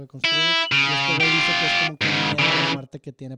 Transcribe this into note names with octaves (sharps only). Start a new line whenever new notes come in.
E4
C#3
F4 G4
G#2 C#3
C#3 E3